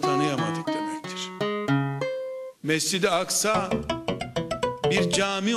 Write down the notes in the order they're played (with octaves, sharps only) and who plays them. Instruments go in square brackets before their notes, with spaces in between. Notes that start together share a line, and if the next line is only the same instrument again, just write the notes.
[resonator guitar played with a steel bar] F#4
E3
D#4
F#3
G#3
C#3
C5
[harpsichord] F#3
D2
E4
F#2
F5
E3
E5
B4
D3
F2
D4